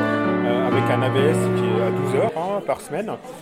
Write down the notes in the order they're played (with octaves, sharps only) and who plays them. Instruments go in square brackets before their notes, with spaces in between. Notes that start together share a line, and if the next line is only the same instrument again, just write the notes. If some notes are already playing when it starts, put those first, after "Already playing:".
Already playing: [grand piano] A2 D4 D5
F#3
A#2
F#3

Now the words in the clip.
euh, avec un ABS qui est à 12 heures hein, par semaine.